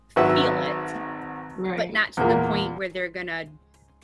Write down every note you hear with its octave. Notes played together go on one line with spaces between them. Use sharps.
G#1 F#3 B4 E5 F#5
E2 A#2 A#3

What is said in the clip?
feel it, right. but not to the point where they're gonna